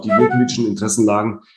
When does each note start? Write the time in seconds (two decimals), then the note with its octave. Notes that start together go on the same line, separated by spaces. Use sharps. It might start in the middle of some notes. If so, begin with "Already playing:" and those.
0.08 E5
0.19 A4
0.30 F#5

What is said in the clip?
die geopolitischen Interessenlagen